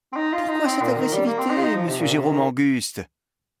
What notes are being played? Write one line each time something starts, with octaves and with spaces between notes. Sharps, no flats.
C4
D#4
F4
D#4
C4
A#2
D#3
G3
A#3
C4
D#4
F4
D#4
F3
C3
A#2
C3
D#3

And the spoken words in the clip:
Pourquoi cette agressivité, monsieur Jérôme Auguste?